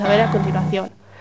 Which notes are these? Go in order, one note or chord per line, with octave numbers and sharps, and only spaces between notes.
F#2 D#3 F#5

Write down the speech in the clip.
a ver a continuación.